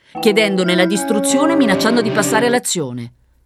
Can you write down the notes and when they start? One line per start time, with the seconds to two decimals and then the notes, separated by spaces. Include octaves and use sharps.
0.15 E3 A3 G5
0.64 E4 F6 G6
0.95 C#4 G#5 G6
1.30 E3 G4 G#5 B6
1.68 G2 B2 F3 D#4 E5
2.08 C#3 G3 D4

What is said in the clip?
chiedendone la distruzione e minacciando di passare all'azione.